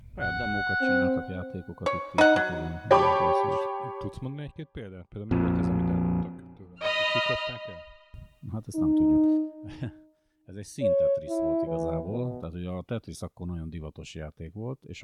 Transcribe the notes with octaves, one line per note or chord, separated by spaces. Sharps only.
F#5
C4
C#5
D#4 F#5
F#3
G4 C#5 G5 A5 B5 D6
A#1 F2
D#5 B5 F6
D#4
C#5
E4
E3
B2